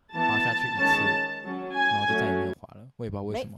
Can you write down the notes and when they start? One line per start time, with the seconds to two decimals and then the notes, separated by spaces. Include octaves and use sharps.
0.13 E3 B3 A5
0.78 D#3 G#3 C#4 A5
1.44 F#3 C#4
1.76 G#5
2.09 F#3 A3 C#4